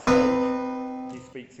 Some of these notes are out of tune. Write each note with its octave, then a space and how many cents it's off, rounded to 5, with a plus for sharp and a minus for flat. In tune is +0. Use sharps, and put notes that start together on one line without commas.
C4 -20 D#4 -30 B4 +0